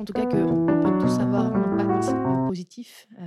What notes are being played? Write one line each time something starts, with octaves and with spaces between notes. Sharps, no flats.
B3
E3
E3
D4
F#3
B2
B2
A3
G3
A2
F#4
C4
C3